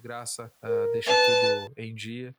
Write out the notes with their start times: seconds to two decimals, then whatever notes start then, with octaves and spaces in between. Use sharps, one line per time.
0.67 A#4
1.06 B4 A5